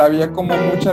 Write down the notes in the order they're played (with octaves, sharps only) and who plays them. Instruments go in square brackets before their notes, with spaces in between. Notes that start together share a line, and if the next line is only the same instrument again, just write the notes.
[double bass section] D#2 E3
[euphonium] F#3 [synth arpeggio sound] B3 A#4 [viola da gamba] D4 G4 B4